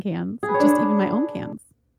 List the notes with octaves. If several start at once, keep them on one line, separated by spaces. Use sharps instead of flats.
G#4
B4
C#5
D4